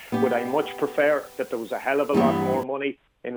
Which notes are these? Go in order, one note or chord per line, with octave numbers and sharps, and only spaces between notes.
B3 G4
G2 E3 G3 B3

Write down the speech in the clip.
Would I much prefer that there was a hell of a lot more money in